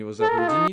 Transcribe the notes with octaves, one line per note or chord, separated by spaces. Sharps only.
A4
A#4
F4
D#4